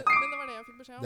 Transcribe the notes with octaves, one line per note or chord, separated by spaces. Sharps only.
D6 D#6 C7 D7